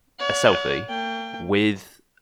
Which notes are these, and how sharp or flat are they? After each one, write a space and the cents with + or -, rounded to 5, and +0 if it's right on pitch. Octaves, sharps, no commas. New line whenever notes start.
C#5 +40 F#5 -30
A#3 -45 G5 +15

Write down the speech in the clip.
a selfie with